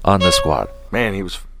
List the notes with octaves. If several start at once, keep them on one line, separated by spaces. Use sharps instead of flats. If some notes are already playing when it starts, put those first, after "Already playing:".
C#5